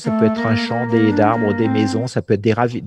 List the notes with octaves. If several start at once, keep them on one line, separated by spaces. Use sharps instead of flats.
A#3
A3
A#3
A#3
A#3
D4
A#3
C4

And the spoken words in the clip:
Ça peut être un champ, des d'arbres, des maisons, ça peut être des, ravines.